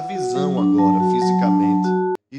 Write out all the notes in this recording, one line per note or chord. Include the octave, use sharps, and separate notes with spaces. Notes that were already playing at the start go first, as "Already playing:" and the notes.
Already playing: F#5
F#4
F#3
D4
F#3 A5
F#4
F#3
D4
F#3
F#4